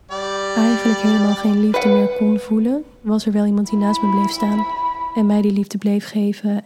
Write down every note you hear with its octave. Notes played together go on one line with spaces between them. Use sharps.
G3 G4 D5
B4 F#5
E4 B5